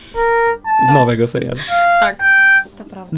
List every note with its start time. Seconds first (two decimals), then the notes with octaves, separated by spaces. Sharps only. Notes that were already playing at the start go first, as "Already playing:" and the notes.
0.16 A#4
0.67 A5
1.70 F5
2.22 G5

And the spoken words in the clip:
W No. nowego serialu. tak, to prawda.